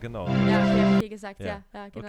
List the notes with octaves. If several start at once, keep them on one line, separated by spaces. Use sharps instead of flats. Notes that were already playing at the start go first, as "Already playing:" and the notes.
C3 G3 C4 E4 F5
E5